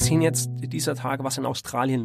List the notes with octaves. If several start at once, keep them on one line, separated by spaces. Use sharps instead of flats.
B2 A3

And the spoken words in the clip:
sehen jetzt dieser Tage, was in Australien